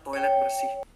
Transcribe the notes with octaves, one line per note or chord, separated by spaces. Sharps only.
C#5 G5